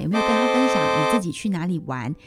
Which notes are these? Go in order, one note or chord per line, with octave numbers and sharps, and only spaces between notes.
C4 A4 C5 D#5 D6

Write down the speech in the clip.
有没有跟他分享你自己去哪里玩？